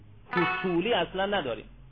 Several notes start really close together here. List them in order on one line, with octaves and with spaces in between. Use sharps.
B3 A4 F#4